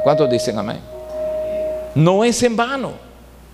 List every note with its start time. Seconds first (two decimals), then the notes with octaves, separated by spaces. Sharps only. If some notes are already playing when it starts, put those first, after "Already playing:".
Already playing: C4 D#4 D#5
0.09 G#3
0.26 G#3
0.42 G#3
0.58 G#3
0.75 C4
0.92 F#3 E5
1.03 D#5
1.08 C4
1.17 E5
1.25 F#3 D#5
1.41 D#4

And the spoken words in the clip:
¿Cuántos dicen amén? No es en vano.